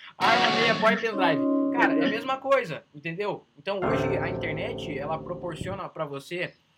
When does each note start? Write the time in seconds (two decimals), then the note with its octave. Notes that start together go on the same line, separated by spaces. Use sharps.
0.22 D#2 F#3 F#4 C#6
1.12 C#4 D#4 F4 C#5 D#5 C6
3.82 A1 D2 C3 A3 F5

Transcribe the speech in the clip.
Arma, meia, pó e pendrive. Cara, é a mesma coisa, entendeu? Então hoje a internet, ela proporciona para você,